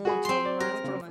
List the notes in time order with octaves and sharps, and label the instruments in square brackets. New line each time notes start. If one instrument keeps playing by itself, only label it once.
[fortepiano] F#4 G#4 B5
[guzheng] C4 C6
[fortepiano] D5
[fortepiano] G4 [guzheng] A#4
[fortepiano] C#3